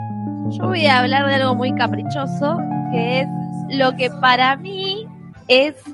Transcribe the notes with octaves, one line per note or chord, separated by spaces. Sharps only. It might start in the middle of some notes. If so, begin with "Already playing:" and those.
Already playing: A2 G#5
G#3
D4
A2
A2
G#3
D4
A2
A2
G#3 F#5
D4
A2
C#3 F5
F3
A3
D4 F#5
G#5
C#3
F#5
F3 G#5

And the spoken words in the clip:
Yo voy a hablar de algo muy caprichoso, que es lo que para mí es